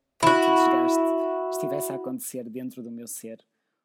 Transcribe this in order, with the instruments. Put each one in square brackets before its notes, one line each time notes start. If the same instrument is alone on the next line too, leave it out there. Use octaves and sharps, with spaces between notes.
[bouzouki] E4 F#4